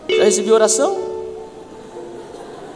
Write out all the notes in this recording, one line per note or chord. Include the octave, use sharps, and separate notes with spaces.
F#4 A4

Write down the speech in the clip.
já recebi oração?